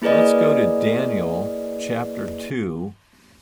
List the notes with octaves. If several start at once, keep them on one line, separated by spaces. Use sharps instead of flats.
A#3 E4 G#4 B4 D5 D#5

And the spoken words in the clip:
Let's go to Daniel chapter 2